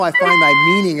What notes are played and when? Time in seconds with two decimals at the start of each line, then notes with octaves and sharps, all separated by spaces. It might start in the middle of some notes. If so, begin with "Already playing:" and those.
0.15 B5
0.20 C#5
0.25 G4
0.30 C6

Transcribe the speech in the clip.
I find my meaning